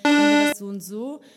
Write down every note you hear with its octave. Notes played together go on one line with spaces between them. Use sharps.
D4